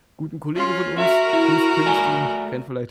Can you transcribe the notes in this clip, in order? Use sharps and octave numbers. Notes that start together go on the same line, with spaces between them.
C#4 F4
F#4 A#4 E5
E4
A3 D5 G#5